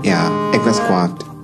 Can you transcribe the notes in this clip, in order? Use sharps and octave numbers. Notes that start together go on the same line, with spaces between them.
G#3
A#3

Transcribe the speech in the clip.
Ja, ek was kwaad.